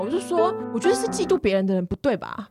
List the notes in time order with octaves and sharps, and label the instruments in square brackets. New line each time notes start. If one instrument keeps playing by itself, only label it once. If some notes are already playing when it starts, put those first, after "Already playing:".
Already playing: [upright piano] A2 [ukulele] D5
[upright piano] B3
[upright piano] A2 [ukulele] A4
[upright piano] B3
[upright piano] C4 [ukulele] G4
[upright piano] B1